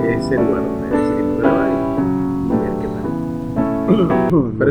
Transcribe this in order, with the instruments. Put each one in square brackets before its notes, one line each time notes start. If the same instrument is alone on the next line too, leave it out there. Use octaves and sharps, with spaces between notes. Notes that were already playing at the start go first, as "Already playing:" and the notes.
Already playing: [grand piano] C#3 E3 G3 B3 E4
A3 C#4 F#4 A4 D5
B3 D4 A4
G3 C#4 E4 G4 B4
C#3 F#3 C#4
F#3 A3 D4 G4 B4
C#3 E3 B3
A3 C#4 E4 A4
F#3 B3 E4 G4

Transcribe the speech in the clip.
es el lugar donde decidimos grabar y, y ver qué tal. Pero